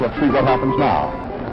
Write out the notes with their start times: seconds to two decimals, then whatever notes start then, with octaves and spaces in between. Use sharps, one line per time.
0.17 D4
0.30 D6
0.39 C6
0.47 G4 B5
0.69 B5
0.78 C5
0.90 A5